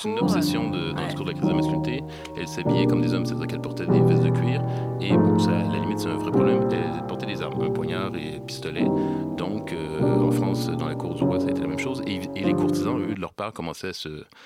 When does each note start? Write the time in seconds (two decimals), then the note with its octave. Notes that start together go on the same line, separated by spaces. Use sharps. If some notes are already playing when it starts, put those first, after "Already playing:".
0.21 G1 F2 D3
1.43 D#2 D#3 F#3
2.65 C#2 B2 G3 A#3 D4
3.88 F#1 E2 B2 G3
5.10 A#1 G#2 F3 A3
6.32 C2 A#2 G3 C4
7.54 C2 A#2 G3
8.77 F#2 D#3 G3 B3 E4
9.99 C#2 B2 G3 A#3 D4
11.21 F#1 F#2 C#3
12.44 G2 D3 F3